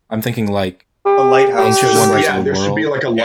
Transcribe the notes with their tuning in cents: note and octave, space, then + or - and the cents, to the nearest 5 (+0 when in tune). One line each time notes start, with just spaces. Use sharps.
G4 +30
G4 -20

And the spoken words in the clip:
I'm thinking like a lighthouse. Ancient just wonders yeah, of the there should be like a Yeah.